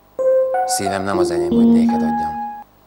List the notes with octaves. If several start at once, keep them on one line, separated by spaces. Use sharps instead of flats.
C5
F#5
F5
F4
A#3
G#5